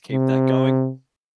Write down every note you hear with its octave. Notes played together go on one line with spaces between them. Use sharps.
C3